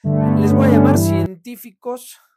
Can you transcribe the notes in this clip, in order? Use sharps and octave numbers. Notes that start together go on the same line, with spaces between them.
G2 D3 A3
B3
G2 D3 C#4
D4
D4
G2 E3 E4